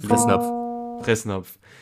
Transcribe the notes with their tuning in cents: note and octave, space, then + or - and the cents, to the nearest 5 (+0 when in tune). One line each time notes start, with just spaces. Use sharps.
A#3 +40